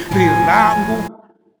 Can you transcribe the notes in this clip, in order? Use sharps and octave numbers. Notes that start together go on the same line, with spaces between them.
E2 A2 F3 G#5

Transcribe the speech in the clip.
Rirhangu